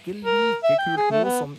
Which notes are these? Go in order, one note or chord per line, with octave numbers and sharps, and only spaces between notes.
A#4
E5
G5
G#4
A3
B3